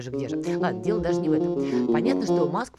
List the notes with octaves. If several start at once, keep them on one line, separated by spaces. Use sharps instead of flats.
C#3
D#3
F3
F#3
F3
F3
D#3
F3
C#3
B2
A#2
F#2
F3